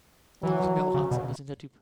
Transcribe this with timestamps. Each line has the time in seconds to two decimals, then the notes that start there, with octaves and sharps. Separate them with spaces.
0.43 E3 F#3
0.94 C#3
1.11 B2